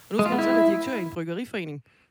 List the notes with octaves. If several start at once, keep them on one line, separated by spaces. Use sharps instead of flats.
G#3
F4
B3
E4